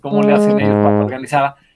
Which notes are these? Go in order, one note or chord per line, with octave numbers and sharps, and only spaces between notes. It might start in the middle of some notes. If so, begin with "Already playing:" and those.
G#3
G#2